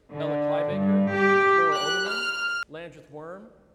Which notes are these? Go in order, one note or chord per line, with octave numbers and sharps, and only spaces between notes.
D3
G2
G4
F#6
F6